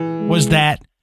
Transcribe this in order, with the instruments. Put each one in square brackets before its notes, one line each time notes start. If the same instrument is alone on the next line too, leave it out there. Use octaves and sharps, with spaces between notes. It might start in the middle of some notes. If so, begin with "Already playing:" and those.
Already playing: [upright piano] E3
[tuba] G#3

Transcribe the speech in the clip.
was that